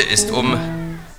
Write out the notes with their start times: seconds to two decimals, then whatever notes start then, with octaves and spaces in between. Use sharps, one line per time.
0.17 G#3
0.27 A3
0.37 A#2
0.47 E3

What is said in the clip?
ist, um